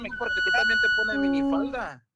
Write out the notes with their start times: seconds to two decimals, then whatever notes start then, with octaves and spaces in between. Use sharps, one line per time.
0.13 F#6
1.12 C#4